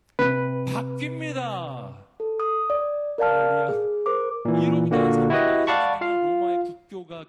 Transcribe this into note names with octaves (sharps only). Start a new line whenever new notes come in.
C3 B4
A4
D#6
D5
A#4 D5 F5 A5 F6
G#4
A#4 C5 D6
A#2 E3
A#2 D3 A#3 F#4
E4 F#4 G4 B4 D#5
D5 F5 F#5 A5 B5 C#6
F4 F5